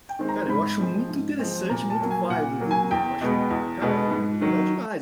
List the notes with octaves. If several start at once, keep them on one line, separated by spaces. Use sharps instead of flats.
G5
D#3 G#3 C4
A#5
G#2 B5
F3 G#3 C4
G#2
F3 G#3 C4
A#2 A#5
A5
F#3 A#3
G#5
A#2 F#5
F#3 A#3
G#5
E2 G5
B2 G#3 B3
E2
B2 G#3 B3
G#2
D#3 F#3